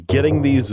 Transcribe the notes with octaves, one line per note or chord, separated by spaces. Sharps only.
F#2
G#2